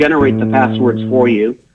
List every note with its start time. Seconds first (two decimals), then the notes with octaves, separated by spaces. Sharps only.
0.21 A2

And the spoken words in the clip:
generate the passwords for you.